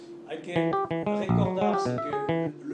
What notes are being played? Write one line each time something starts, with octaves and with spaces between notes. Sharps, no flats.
E3
G4
E3
G#3
A#1
F#3
G#3
G4
B2
E5
G#4
E3